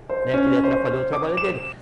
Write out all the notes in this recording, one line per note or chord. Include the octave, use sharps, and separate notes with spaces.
C5
C#4
C5
D6
E7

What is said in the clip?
né, que ele atrapalhou o trabalho dele.